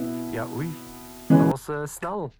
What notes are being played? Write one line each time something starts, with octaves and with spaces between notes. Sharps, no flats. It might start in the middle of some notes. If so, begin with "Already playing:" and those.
Already playing: B2 B3 E4
E3 G#3 C#4